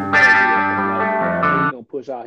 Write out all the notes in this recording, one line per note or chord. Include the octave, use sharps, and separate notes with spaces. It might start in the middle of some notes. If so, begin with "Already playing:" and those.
Already playing: G2
G3 D4
G3
G2
G3
A3
F2
D3